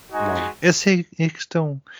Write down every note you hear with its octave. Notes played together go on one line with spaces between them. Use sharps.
G#3 D#4 F#4 G#5